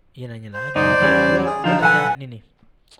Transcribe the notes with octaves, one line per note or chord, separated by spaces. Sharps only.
C5
C#2 F#2 D#4 C5 D5
E2 G3 C#4
G#4
D3 F3 D#4 F4
B1 A4 B4 F#5 G#5